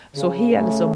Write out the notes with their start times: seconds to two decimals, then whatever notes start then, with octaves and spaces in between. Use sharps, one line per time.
0.15 C#3
0.51 C#3 A3